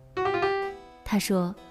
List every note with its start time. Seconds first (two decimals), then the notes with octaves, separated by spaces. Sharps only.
0.17 F#4
0.25 G4
0.34 F4
0.42 G4